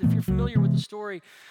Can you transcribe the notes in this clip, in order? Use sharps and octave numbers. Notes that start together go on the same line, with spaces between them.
A#2 E3 A3 B3
C#2 F#3
C3 E3 G#3 B3